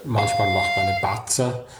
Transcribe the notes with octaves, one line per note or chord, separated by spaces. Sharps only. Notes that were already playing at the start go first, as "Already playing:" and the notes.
F5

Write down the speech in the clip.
manchmal macht man einen Patzer,